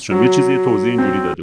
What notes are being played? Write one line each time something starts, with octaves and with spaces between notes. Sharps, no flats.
F#3
C4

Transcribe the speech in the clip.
شم. یه چیزی توضیح اینجوری داده.